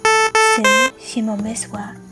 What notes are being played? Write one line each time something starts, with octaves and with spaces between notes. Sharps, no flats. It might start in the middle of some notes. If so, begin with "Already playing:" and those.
A4
A4
C5